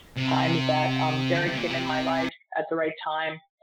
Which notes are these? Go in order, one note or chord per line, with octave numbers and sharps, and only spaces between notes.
C3
D3
C3
A#2
C3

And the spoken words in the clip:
times that, um, Derek came in my life at the right time.